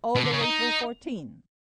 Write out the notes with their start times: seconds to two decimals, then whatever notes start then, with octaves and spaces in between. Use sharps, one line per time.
0.15 B2
0.24 D3
0.33 C#3
0.41 D#4